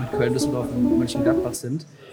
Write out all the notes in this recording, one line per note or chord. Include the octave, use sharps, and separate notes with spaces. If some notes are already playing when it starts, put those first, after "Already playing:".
G#4
A4
D4
C#4
B3
D4
E4
C#4
E4
F#4